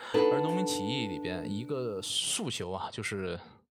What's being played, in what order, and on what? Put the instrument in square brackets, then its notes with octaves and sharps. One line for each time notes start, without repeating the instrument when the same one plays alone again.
[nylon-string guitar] D4 D#4 F#4 A4 B4